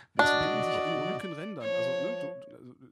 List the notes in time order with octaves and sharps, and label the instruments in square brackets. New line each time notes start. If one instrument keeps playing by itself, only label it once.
[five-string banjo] D4 [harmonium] F#4 D#5 [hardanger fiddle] D5
[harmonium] F3 [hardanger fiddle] C#5